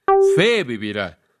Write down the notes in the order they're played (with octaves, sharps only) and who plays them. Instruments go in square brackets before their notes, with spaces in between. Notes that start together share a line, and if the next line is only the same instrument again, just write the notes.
[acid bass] G4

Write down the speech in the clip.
fe vivirá.